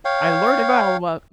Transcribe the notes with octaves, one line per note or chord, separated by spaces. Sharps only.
C#5 F5 G5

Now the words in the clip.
I learned about.